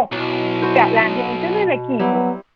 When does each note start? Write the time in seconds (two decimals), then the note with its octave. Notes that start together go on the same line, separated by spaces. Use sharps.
0.12 B1 B2 F#3 E4
0.62 F#4 B4 C5
1.02 B2
1.99 F#3 G3 B3 C4 E4